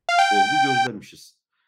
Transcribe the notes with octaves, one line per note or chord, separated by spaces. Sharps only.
F5
G5